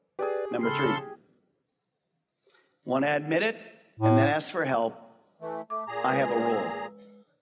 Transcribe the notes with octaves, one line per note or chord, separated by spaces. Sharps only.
G4 G#4 B4 D5
C#3 A4 B5 C6 F6 C7
A2
E3 A3
A3 D6
A#2 G#4 A#5
G#3 B4 D#6
E6